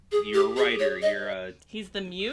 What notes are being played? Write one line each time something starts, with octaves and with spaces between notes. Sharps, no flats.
G#4
G4
G#4
C#5
D#5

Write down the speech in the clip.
you're a writer, you're a He's the muse.